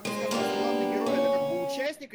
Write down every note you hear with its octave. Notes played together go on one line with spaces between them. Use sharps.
G#3 C5
A#3 B3 D4 G4
C#4